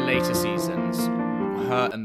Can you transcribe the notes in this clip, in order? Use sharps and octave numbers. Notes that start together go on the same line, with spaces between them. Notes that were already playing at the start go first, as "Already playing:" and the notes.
Already playing: F3 D4 F4
F3
F3
E3
A#3
A#3
D4
G3
G3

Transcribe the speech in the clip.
later seasons, her and